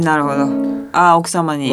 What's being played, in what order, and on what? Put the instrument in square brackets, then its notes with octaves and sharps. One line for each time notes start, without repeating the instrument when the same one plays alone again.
[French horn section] D#3 A3 C#4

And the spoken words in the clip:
なるほどあ奥様に。